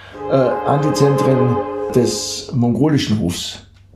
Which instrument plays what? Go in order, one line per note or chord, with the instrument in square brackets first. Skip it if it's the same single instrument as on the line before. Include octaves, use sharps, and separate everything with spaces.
[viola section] D3 G#4 C5